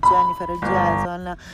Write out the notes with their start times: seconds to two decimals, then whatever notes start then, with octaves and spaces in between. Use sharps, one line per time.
0.03 B5
0.62 G1